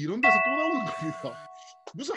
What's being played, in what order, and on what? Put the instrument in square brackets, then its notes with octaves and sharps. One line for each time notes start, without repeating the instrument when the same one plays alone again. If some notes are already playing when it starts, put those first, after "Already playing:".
[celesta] E5 F#5 C#6 B6 E7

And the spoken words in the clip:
이런 데서 또 나오는 겁니다. 무슨